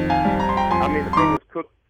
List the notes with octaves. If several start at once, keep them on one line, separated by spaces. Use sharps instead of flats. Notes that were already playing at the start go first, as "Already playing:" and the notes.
Already playing: F2 D#3
F5 G#5
G3
A#5
C6
G5 A#5
F2 G#5 C6
C6
D#3 A#5 D6